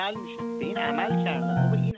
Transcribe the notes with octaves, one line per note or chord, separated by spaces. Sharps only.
A#3 C6
A#3 C6
G3
F5
A#3 F#5
G5
F3 G#5
B3
F5
F#5
C3 G5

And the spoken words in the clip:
حل میشه. به این عمل کردن. بابا این